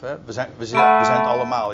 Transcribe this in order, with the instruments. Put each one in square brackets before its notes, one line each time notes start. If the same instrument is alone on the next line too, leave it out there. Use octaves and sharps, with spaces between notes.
[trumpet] A3 [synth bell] F#5 B5 D7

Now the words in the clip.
Hè? We, zijn, we, zijn, we zijn het allemaal.